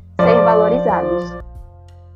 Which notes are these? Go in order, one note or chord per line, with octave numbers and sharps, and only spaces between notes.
F3 D5 D6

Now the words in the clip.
ser valorizados.